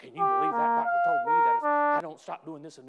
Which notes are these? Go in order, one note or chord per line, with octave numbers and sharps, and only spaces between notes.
G4
A#3
F5
A#4
D4